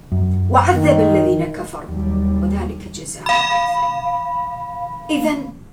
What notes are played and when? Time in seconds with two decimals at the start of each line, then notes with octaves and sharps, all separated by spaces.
0.12 F#2
0.74 D#3
1.85 D#2 F#3 G3
3.26 F5 B5